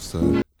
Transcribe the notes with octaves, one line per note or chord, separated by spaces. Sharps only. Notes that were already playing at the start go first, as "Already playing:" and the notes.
A#2 G#3 C#4 F4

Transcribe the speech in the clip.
So